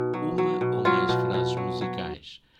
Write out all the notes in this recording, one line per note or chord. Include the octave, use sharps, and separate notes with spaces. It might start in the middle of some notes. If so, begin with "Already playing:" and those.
Already playing: B2 D#4
F#3
F#3
B2
F#3 F4
B2
B2
F#3
F#3